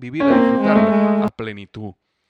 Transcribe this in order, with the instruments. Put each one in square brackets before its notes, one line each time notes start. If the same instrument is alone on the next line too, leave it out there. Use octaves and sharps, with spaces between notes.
[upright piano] C#4
[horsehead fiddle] A#3 [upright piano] C4
[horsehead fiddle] G#3
[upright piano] A3
[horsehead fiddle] G#3